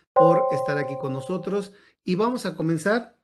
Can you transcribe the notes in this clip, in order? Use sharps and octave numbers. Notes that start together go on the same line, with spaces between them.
C5 C#5 G5 C6